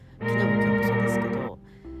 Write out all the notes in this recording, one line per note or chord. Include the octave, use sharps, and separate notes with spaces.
A#2 G#3 A#4
A#2 G3